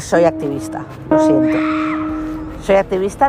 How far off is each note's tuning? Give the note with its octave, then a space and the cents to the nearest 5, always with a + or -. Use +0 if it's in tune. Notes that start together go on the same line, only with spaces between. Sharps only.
D#4 +30
D#4 +0